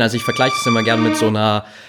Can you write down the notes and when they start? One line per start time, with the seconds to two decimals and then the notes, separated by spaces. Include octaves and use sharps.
0.11 D6
0.84 D#4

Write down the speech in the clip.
Also ich vergleiche das immer gern mit so einer